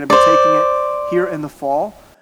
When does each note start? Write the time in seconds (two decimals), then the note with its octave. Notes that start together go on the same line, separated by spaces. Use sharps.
0.10 C5 D5